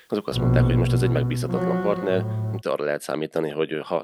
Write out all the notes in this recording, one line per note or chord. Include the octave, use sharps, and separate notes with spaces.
A#1 B2
B2
F3 F#3
A2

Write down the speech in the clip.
Azok azt mondták, hogy most ez egy megbízhatatlan partner, mint arra lehet számítani, hogy ha